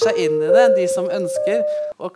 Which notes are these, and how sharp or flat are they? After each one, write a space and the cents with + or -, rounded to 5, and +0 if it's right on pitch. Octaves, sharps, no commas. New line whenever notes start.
A#4 -20
C5 +25
D5 +40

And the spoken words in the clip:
seg inn i det, de som ønsker og